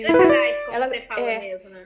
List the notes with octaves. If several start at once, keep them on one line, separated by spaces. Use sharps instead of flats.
E4
B4
F#4
E4
D5